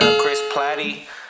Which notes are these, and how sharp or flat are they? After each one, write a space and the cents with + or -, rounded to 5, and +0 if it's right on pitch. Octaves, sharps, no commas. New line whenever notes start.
G#4 +45 F5 +0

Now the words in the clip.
Uh, Chris Platty,